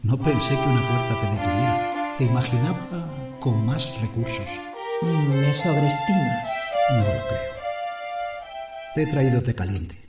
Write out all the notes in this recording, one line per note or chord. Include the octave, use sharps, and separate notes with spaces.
E4 G4
D4 F4
D4 F4
C4 E4
A#3 D4
C4
C4
C4 E4
C4 E4
D4 F4
G4 A#4
G4 A#4
A4 C5
F5 A5
E5 G5
D5 F5
C5 E5
D5 F5
E5 G5
E5 G5
F5 A5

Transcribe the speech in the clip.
No pensé que una puerta te detuviera. Te imaginaba con más recursos. Mm, me sobreestimas. No lo creo. Te he traído té caliente.